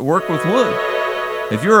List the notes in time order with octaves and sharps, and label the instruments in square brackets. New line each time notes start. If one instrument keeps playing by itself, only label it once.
[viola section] F#4 A4 B4 C#5 D#5 E5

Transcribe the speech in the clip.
work with wood. If you're